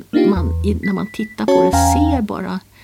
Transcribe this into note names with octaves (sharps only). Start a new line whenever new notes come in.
A#3 D4 D#4 F4 G4
E2
B6
C#4 F#4 C#5 A5
E2 C#4 F5 G5 G#5 A#5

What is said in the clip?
man, när man tittar på det ser bara